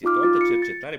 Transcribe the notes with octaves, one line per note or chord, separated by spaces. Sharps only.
D#4 F4 D6 F6
F4 A6
C#7
A6